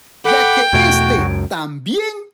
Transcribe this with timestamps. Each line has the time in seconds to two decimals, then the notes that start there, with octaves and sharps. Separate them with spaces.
0.25 A4 F#5 G5 B5 D6
0.73 E2 B2 A3 F#4 G#6 D7
1.17 C#2 F#2